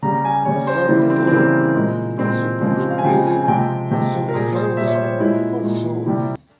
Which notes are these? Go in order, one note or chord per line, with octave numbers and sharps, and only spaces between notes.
C#3 G3 A#5
G#5
C#3 G3 C#5
C5
C#3 E3 G3 E4
A#3
C4
C4
C#3 E3 G3 A#3
A#2 G#3
A#2 G#3 C4
C#3 F3 G#3 C4
G4
F5
G#5
C#3 F3 G#3 G5
G#5
G#5
C3 F3 G#3 G5
C3 F3 G#3
A#4
A#2 G3 G#4
C5
A#2 G3 E5
C#5
C5
C#5
A#2 G#3 E4
A#2 G#3
C3 G3 E4